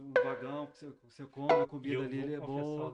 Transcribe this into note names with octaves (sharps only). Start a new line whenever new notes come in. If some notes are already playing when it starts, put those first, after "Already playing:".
B4
B4 E5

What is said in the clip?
Um vagão, você, você come, a comida eu ali vou é confessar, eu boa.